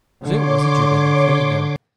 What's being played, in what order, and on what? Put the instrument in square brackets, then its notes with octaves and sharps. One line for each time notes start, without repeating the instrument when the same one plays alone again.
[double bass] D3 [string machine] C#5 C6 D6